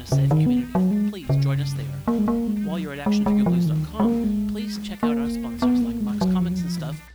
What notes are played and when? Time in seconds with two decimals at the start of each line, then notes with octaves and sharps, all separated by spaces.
0.12 C#3
0.31 D#3
0.46 B3
0.75 F#3
0.91 G#3
1.29 C#3
2.08 A#3
2.18 G#3
2.28 A#3
2.47 G#3
2.67 F#3
3.06 G#3
3.26 G#3
3.46 F3
3.66 D#3
4.00 G#3
4.05 A#3
4.24 G#3
5.03 A#3
5.62 B3
5.81 A#3
6.00 G#3
6.21 F#3
6.41 F3
6.51 F#3
6.59 F3
6.80 D#3